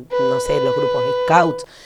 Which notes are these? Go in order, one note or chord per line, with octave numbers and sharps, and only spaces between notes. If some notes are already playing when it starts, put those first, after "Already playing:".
B4
B4